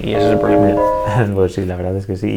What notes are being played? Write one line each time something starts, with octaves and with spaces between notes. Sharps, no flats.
D#4 G#4 D5 F5
D#4 G#4 D5 F5
C5 D#5 B5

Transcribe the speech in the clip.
Y ese es el problema. Pues sí, la verdad es que sí.